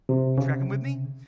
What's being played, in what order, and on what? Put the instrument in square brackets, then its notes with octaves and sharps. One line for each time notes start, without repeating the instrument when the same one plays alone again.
[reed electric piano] C3
[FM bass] C#3